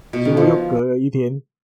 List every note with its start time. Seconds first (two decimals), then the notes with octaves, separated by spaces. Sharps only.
0.13 B2
0.25 D#3
0.37 F3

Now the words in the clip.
结果又隔了一天，